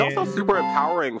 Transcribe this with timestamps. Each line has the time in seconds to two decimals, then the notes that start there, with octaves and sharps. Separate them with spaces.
0.22 F#3 G3 G4 C5
0.53 G3 C4 A4 F5 A5 B5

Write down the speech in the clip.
also super empowering